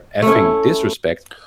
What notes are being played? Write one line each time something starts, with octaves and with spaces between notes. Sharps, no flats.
A3 C#4 E4